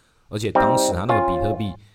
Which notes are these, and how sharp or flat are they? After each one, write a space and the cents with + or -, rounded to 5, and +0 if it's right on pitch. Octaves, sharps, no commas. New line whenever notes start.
G3 +0 C4 +0 D#4 +30
C#4 -25 F4 +0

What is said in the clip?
而且当时它那个比特币，